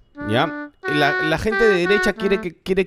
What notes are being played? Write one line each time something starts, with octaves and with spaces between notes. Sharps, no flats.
D4
F#4
G4
F#4
A3